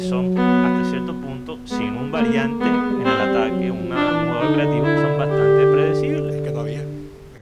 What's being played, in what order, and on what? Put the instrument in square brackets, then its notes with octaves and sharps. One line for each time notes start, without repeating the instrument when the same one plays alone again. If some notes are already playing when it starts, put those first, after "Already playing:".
Already playing: [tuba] F#3
[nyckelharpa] B3
[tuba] G#3 [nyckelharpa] B3
[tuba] A3 [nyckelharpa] A#3
[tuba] G#3 [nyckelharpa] B3
[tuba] G3
[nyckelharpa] C4
[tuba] G3
F#3
F3
[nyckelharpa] D4
[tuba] E3
[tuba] D3 [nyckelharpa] D#4
[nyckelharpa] E4
G4